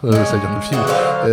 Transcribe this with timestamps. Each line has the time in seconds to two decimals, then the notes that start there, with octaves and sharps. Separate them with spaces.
0.12 G#3 C#4
0.73 C#3 E3 F#4
0.87 D3 F#3 C5 F5